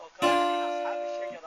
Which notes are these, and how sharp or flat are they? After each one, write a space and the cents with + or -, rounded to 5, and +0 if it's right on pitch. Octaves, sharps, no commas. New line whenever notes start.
D4 +0 F4 +0